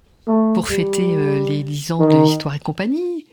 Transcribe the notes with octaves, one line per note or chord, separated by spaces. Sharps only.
A3
G3
D#3